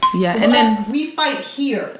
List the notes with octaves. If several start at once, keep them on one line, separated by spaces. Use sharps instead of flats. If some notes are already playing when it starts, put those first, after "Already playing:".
C6
A5